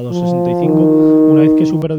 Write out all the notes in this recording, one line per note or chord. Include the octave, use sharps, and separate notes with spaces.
F3
D#3